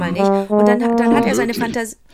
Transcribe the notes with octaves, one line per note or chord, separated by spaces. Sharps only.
G3
G#3
A#3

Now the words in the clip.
mal nicht. Und dann, dann hat er seine Fantasie.